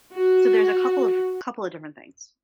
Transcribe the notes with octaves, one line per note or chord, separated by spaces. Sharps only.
F#4